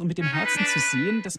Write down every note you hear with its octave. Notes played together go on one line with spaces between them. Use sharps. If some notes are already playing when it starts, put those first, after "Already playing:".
C#4
D#4
B4
D4
B4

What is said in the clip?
und mit dem Herzen zu sehen, dass